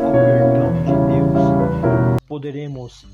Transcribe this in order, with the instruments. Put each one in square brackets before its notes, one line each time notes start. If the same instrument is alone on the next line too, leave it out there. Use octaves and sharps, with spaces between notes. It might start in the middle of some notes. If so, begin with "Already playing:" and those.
Already playing: [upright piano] A#3 C#4 E4
B2 C#5
A#3 C#4 E4
E2
C#3 G3 C#4 E4
E2
C#3 G3 C#4 E4
E2 B4
B2 G3 C#4 E4 A#4